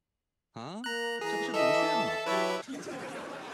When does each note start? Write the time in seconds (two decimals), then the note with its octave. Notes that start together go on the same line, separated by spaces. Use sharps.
0.84 A#3 A#5 F#6
1.21 E3 G#4 A#5
1.54 A4 D#5 E5
1.85 A5
2.26 F#3 E4 G4 B4 C#5 E5